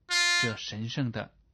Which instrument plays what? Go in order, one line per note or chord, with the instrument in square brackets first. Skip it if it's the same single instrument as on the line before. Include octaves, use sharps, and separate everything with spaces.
[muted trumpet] F4